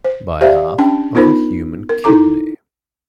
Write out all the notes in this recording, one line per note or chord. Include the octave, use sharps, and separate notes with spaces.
C5
G4 C5 D5 E5 F5
C#4 D4 G5 A5
B3 D#4 F4 A#4 C5 B5
A#4
D#4 E4 A4 A#5 D6